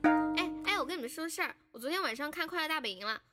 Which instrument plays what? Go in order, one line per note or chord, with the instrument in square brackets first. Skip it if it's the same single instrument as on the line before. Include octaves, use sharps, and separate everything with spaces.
[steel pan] D#4 F5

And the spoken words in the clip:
哎哎，我跟你们说事儿，我昨天晚上看《快乐大本营》了，